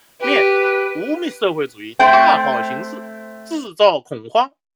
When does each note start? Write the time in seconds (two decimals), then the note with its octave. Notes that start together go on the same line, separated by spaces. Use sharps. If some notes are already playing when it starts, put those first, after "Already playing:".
0.20 G4 B4
1.99 A3 C4 C5 G5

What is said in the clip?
面污蔑社会主义大好形势，制造恐慌，